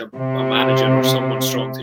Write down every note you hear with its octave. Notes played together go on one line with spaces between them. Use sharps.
C3